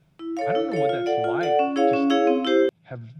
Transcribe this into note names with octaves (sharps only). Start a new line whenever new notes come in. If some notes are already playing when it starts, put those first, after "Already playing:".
E4
A4 C#5 F5
E4
A4 C#5 F5
F4
A4 D5 F#5
F4
A4 D5 F#5
C#4
E4 G#4 C#5 F5
C#4
E4 G#4 C#5 F5
C4
E4 G4 C5